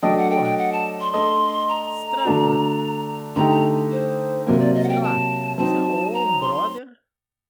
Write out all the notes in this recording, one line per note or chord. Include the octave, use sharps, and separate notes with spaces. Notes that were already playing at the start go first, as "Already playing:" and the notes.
F#3 A3 D4 A4 D#5 G5
F#5
G5
G5
F#5
A5
C6
A3 D4 A4 D#5 C6
A#5
D3 A3 D4 F#4
D3 A3 D#4 G4 A#5
A#5
C5
C3 F#3 A#3 A#4
D5
D#5
F#5
G5
A5
F#3 C4 D#4 A5
A#5
C6